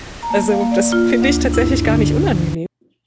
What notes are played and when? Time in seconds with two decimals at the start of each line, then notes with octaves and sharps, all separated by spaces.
0.23 A#5
0.30 A#3 A5
0.51 F5
0.61 A#3
0.71 D5
0.91 A#3 F4
1.22 D2 D4
1.53 G2 E4
1.85 D3 D4
2.15 D3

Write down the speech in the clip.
Also das finde ich tatsächlich gar nicht unangenehm,